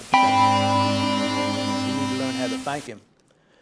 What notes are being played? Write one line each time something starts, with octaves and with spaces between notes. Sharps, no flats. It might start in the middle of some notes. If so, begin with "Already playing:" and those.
G#2 C4 D4 G5 B5